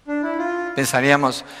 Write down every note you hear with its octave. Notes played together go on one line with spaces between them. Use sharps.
D4
E4
F4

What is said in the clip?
Pensaríamos,